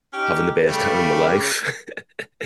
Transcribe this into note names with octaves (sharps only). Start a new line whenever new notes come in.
C#4 D#4 G4
C#3 G3 A3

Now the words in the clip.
having the best time of my life.